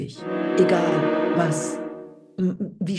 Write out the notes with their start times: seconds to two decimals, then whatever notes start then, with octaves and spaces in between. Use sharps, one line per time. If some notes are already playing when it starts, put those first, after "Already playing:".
0.16 D#3 E3 F#3 A#3 D4 D#4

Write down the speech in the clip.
ich, egal was, wie